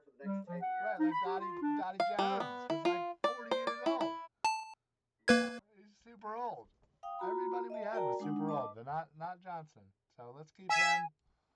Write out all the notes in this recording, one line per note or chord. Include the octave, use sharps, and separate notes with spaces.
G3
F3
F#5
D#4
B5
G4
F4
D4
F5
G3
B3
E4
F4
D5
C5
D5
E4
E4
A5
A#3 B4 G#6
F5 G5 D#6
F4 F#4 A#5 B5
D#5 E5 A5
F#4 A#4 D5 G5 A5 A#5
G#3 D4 D#4 F#5
B4 D#5 A5 D6
E5 G#5